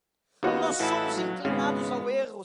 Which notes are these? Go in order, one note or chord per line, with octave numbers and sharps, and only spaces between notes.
D#2 B3 F4 F#4 D#5
A2 E3 E4 A4
F#3
G#1 C#3 G#3 B3 F5